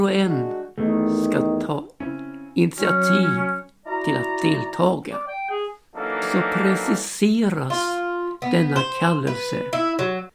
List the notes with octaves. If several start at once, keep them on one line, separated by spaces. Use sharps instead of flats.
G#3 D4 F#4
E2 D#3 A3
C#3 C4 C#4 E4
F#3 C#4
E4 F#4 D5 A#5
D5
G5
G#4
E3 F#3 A#3 D4 D#4 A4
F4
B3
C5
B4
E4
F#3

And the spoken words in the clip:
och en ska ta initiativ till att deltaga. Så preciseras denna kallelse